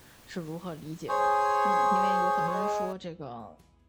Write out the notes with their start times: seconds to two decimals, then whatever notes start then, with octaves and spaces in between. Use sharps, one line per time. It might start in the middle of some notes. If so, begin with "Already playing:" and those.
1.09 G#4 C5 C#5
2.53 G#3 G#4